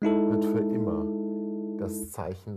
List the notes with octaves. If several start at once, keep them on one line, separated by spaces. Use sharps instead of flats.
G#3 D#4 E4 A4